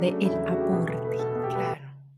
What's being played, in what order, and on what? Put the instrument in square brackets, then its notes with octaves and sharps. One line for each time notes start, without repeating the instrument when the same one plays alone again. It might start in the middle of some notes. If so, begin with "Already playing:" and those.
Already playing: [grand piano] C#3 F#3 D4
A3
E2 E4
F#3
F#4
C#3 G4
B2 B4
A3 B4
A3 B4
B2 A4
B2
G4
A3 B4